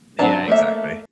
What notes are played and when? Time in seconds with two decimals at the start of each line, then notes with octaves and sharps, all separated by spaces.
0.19 F#3 C4 D4 A5 A#5
0.48 A3 A#3 E5